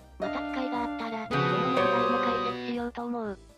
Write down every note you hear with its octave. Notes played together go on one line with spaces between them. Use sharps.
D4 D#5 F5
C#3 F3 B3 F#4 G#4 B4 D#6
A#2 G3 C5 C#5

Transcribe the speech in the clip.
また機会があったら、この問題も解説しようと思う。